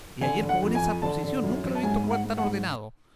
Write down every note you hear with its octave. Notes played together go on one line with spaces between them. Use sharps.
D3 G#5
D3
F#5
F2
G#5
F2
D3 A5
D3
F#2
F#2
A5
G#2 G#5
G#2
F#5
G#2
F#5
G#2